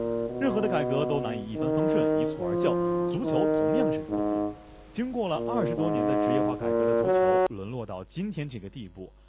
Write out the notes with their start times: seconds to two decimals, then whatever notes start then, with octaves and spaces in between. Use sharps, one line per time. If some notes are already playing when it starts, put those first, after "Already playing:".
Already playing: A#2
0.30 B2
1.56 D#3
2.40 F3
3.25 D#3
4.09 G#2
5.35 A#2
5.77 G#2
6.61 A#2
7.04 F#3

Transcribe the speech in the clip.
任何的改革都难以一帆风顺、一蹴而就，足球同样是如此。经过了二十多年的职业化改革的足球，沦落到今天这个地步，